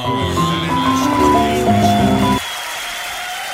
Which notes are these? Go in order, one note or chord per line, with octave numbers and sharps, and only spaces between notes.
C3 B5
F2
E3 C6
E3
C4 B5
C4 C6
D4 B5
B5
D2
B5
A3 F5
B2
G#2 F5
G#2 F5
C2
B5